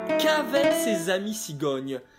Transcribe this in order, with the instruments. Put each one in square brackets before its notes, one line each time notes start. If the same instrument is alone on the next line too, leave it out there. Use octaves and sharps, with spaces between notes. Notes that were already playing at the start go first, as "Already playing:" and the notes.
Already playing: [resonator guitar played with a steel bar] A2 F#3 A3
D#4
E4
D#4
E4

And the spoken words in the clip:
qu'avec ses amis cigognes.